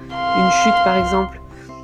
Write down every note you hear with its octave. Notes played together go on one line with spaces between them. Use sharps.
F5 C6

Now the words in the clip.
une chute par exemple.